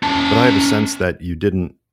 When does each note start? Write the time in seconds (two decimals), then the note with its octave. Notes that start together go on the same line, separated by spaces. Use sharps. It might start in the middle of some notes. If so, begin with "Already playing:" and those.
0.03 C#4 A5